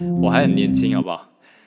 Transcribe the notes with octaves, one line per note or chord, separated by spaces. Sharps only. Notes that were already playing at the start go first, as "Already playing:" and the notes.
Already playing: F3
C3
G3
C3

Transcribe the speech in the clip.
我还很年轻，好不好？